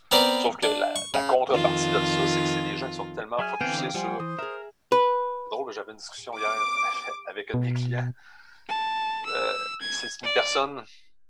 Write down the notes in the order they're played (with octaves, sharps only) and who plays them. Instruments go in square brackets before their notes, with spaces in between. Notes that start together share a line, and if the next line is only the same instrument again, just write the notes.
[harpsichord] B3 C4 A#4 C5 D5
D4
C#6
C#3
[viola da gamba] F2 D#3 F4
[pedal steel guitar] F#3 E5 F6 [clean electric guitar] G#4 [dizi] G#5
[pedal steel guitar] D3 E3 [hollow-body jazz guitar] B3 C4 [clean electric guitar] F5 G5
[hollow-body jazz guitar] C4 D#4
[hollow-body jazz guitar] F3 G3 F4 [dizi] C5 [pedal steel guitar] F#5 G#5
[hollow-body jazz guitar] E3 [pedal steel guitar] D#6
[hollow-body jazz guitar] G#4 E5 [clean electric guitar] A#4
[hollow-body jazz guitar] B4
[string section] D6
[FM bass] B2
[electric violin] A5
E6
G#6
D5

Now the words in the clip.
Sauf que la, contrepartie de ça, c'est que c'est des gens qui sont tellement focusés sur. C'est drôle, j'avais une discussion hier avec un de mes clients. Euh, c'est une personne